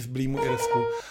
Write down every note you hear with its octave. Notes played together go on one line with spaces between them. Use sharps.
A#4
B4
A#4
A#4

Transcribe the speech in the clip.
zblímu Irsku.